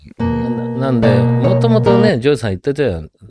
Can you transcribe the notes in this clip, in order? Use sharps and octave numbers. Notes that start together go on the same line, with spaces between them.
B2 A#3
B2 A#3 D5
C#5
B2 A#3 A#4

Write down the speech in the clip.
うんななんで、もともとね、ジョイさん言ってたよ